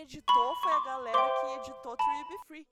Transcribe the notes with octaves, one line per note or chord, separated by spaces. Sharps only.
B5 C#6
C#6
C6 D6
C5 E5 G5 C6 D6
A5 B5